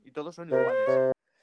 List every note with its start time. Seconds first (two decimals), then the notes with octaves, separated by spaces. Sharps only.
0.51 C3 A#4
0.69 C5
0.87 C3 C#5
0.97 C5